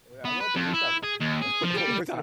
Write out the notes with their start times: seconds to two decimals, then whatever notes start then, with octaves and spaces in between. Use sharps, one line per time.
0.25 B3
0.41 B4
0.56 F2
0.74 E4
1.03 G#4
1.20 D#2
1.41 G#4
1.63 F3
1.76 G3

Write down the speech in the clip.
俺、あの後見たもん。見た。